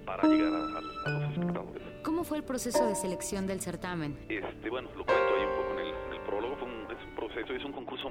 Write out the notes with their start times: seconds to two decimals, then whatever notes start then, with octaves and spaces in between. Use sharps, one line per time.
0.23 D#4 E6
1.06 D3 F#6 D#7
1.37 F3
2.74 E4 F#4 D5 E5 A#5
5.07 G4 A#4 C5 C#5 F5